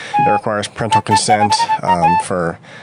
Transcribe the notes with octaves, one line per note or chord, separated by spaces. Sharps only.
G#5
A5
A5
F#5
G#5
A5
A#5
A5
A#5
G#5
A5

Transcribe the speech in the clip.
it requires parental consent um, for